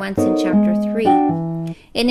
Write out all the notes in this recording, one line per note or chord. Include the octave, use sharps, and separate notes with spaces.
B3 D#4 A4 A#4 C5 C#5
G#3
D4 F#4 G5
E3